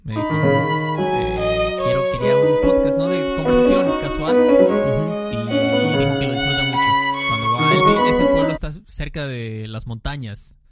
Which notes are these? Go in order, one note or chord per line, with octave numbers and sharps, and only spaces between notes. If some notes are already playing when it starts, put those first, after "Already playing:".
D#4 B5
D#3
C#3
D#3
F#3 G#5
D#5
C#5
G#3 B4
D#4
C#4
F#4
B3 F#4
C#4
D#4 F#4
D#4
B3 B4
D#4
C#4
F#3
G#3 C#5
D#5
C#4 F#5
C#4
B3
D#3
C#3
F#5
B5
C#6
D#3 C#6
F#3
G#3
B3 B5
C#4
D#4